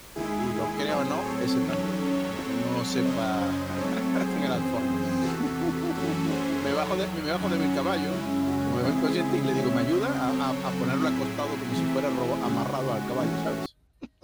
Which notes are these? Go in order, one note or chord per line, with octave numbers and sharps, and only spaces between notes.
D#2 D#3 G#3 E4 G#4
A2 F#3 C4 G#4 C5
A4 C#5
E2 D#3 F#3 C#4
G#2 F#3 C4 A4 C#5
F#2 C#3 F#3 C#4 C5 D#5
G#2 F#3 A3 C4 A4 C#5
G#4 C5
F#2 E3 C4
E2 C3 E3 F#4 A4
F#2 E3 A3 C#4 F#4 A4
G#4 C5
E2 D#3 F#3 A4 C#5
F#2 D#3 F#3 C#4 F#4
F#2 C#3 G#3 C#4 E4
F#4
C#3 E3 G#3 C4 E4 G#4
E4 G#4
D#2 C#3 G#3 C4 C#5 E5
C5 D#5
C#3 F#3 C4 A4 C#5
F#4 A4
A2 F#3 C4 E4 G#4
C3 E3 A3 C4
D#2 C#3 G#3 F#4
G#2 E3 A3 C#4